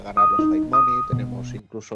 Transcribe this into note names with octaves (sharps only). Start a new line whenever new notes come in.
D#6
D#4
D#6
B2